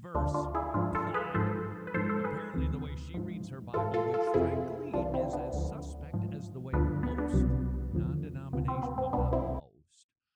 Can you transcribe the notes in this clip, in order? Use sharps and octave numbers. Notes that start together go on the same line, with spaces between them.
D2 D3 F3 D4 F4
D4 F4
E4 G#4
G#2 F3 D4 F4
F4 A4
G#4 B4
G#2 F3 A4 C5
B4
G#2 F3 A4 C5
A4 C5
G#4 B4
D2 C3 E3
G#2 F3
G#2 E3 F4 A4
F4 A4
F4 A4
F4
F2 C3 F3 E4 G#4
C2 C3 E3 D4 F4
C4 E4
B3 D4
D2 D3 F3
G#2 F3
D2 D3 F3 B3 D4
B3
B3 D4
C2 C3 F3
E2 D3 F3
D2 C3 F3 B3
C4
B3
C4
C2 B2 B3 D4
C4 E4